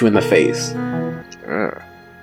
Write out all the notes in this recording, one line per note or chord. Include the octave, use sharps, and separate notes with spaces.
B2 D#3 F4 A4 A#4
B3
E3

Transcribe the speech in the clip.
you in the face. Ugh.